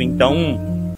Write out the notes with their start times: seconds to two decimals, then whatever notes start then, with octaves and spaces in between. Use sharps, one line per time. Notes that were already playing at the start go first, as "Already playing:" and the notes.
Already playing: F#2 D3 F3 D4
0.10 G#1
0.29 F#2 D#4
0.49 D3
0.68 F3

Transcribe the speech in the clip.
Então,